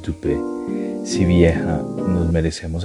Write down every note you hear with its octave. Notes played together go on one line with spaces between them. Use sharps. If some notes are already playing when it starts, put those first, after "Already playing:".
Already playing: D#4
B3 D4 F4 A#4
G3 A#3 D4
B2 G3 C4 F4
D#3 G#3 C4 D#4 G#4
A#3 D4 G4 B4 D#5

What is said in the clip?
Dupé. Si vieja, nos merecemos